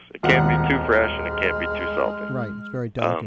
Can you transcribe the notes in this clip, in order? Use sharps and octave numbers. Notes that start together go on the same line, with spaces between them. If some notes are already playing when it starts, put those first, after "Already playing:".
D#1 B1 F2 D#3 G#3 F4 F#5 F6